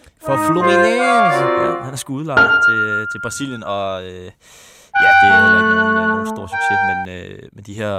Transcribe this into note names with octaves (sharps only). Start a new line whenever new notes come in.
D#4
F4 C5
C#5 F5 D6
C4 F4 F#4 A#4 D5
F6
G5 F#6
A3
A#4 G5